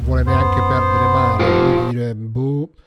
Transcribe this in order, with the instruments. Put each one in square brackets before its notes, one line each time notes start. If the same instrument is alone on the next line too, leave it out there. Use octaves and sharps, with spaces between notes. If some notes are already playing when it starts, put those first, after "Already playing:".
[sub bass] D2
[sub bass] F#2 [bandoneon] B3 C5
[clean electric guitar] F4 G4 C5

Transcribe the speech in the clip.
vuole neanche perdere male, come dire, boh,